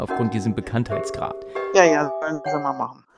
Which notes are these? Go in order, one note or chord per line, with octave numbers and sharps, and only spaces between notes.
C#4 D#4 F#4 A#4 D#5 F#5
G4 G#4 A#4 C5 E5
G4 A#4 B4 D#5 G5
E5 G#5 D6 D#6
C#5 F#5 G5